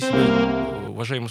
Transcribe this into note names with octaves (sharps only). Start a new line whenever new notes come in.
C4
C2 A#3